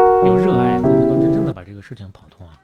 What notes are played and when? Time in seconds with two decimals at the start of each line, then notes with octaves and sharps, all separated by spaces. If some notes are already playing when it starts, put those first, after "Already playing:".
Already playing: F#4 A#4
0.22 F#3
0.52 B2
0.83 C#3 E4 G4
1.16 E3